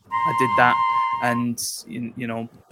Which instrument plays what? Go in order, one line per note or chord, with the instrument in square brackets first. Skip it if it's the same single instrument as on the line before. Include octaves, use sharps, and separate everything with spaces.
[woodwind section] A#5 C6